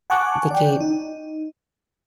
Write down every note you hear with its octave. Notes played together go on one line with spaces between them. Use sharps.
F#5 G#5 A5 C#6 D6 F#6
D5 G5
D#4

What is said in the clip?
de que